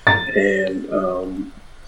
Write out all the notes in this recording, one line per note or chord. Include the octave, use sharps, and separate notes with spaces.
A6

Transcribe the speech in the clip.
And um,